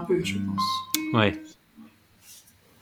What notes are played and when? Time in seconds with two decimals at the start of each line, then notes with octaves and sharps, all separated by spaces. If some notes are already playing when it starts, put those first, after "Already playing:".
0.22 G2
0.58 C6
0.94 D#4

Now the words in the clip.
peu, je pense. Ouais.